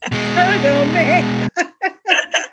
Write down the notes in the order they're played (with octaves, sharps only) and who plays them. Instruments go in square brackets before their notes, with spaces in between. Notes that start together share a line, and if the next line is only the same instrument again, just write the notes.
[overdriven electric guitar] B2 G#3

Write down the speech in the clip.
¿De dónde es esta?